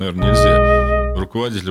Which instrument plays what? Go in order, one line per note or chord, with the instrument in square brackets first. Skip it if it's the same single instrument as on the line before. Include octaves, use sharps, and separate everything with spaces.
[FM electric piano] B1 [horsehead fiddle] G#3 D#5